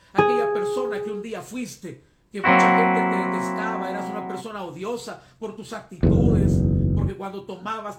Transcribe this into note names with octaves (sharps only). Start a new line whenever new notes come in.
G#4
F#3 A#3 C4 E4 F#4
F#1 B1 E2